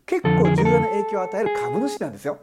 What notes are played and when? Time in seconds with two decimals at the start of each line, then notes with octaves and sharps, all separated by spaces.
0.24 F2 D3 F3 A4
0.45 G#4
0.58 A#4
0.65 A4
1.46 G#4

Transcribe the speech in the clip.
結構重要な影響を与える株主なんですよ。